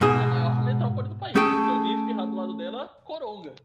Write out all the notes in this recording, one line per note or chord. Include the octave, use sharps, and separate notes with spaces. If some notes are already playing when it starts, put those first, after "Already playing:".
G#2 B2 G#4
A3 C#4 G#4 A4 G5